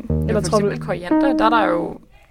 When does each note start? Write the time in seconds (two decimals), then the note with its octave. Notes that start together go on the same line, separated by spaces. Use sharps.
0.10 D#2
1.11 D#4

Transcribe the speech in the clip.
Eller Eller for tror du... eksempel koriander, der er der jo...